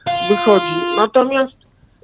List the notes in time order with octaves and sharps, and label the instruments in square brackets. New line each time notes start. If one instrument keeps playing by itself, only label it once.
[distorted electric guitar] F4